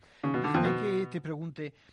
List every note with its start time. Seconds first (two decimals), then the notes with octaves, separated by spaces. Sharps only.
0.23 C#3
0.34 B2
0.44 D3
0.54 F2
0.65 B2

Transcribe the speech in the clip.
Déjame que te pregunte,